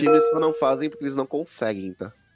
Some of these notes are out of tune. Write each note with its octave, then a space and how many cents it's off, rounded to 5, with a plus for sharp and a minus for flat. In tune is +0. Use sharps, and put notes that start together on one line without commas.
A#4 +0 F5 +0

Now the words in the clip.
times só não fazem porque eles não conseguem, tá?